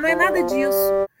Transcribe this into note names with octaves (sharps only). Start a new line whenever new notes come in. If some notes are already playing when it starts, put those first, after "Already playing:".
F3
G3
F3
G3